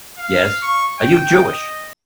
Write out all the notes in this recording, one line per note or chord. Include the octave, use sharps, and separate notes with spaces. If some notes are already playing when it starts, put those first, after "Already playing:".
F5
C#6
G5
D#5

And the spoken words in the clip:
yes, are you Jewish?